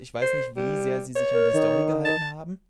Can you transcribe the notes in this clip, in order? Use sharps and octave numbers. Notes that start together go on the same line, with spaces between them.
C5
G3
C#5
A#4
D#3
A5